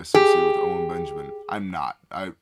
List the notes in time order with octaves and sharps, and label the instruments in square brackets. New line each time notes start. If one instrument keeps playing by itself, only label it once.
[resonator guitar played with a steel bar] G4 [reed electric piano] G#4